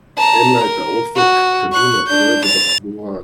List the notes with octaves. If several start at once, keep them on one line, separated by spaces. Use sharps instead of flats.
A5 A#5
A#4
F#4
C#6 F#6
D4 G6
A6 F7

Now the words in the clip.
אין לה את האופק קדימה, אתה רואה את זה בתחבורה,